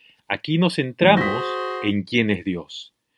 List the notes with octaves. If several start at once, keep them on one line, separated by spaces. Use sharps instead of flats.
A1
F#4 G#4 C5 A#6 B6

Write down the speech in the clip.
Aquí nos centramos en quién es Dios.